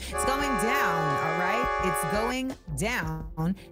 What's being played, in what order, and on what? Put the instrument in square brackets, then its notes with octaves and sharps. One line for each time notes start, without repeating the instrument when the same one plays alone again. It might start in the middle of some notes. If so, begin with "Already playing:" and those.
[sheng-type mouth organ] F#4 G#4 C#5 D5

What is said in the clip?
It's going down. All right. It's going down